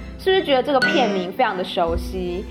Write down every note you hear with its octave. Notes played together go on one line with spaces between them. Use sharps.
G3 A#3 D#4 F#6 B6